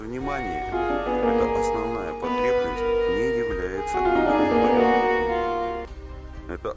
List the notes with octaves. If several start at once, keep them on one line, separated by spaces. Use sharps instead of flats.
F#4
F4 G#4
D4
B3
A#3 G#4
B3 B4
A#4
G#4
F#4
F4
D#4
D4 G#4
D4
A#3
B3
A#3 F#4
F4